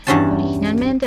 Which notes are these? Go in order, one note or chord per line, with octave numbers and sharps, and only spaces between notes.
E2 G2 G3 C#4 F#4 A5